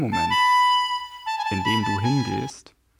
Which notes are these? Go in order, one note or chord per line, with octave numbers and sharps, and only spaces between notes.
A5
B5
A5
G#5
A5
B5
A5
G#5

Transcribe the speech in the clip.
Moment, in dem du hingehst